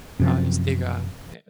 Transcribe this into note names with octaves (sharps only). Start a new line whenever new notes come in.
F#2 C3 F3